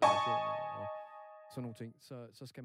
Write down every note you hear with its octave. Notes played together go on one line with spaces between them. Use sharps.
D#5 G#5 A5 C#6